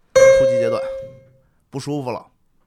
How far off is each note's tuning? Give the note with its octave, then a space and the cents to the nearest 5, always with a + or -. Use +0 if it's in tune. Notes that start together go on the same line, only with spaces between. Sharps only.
C5 +35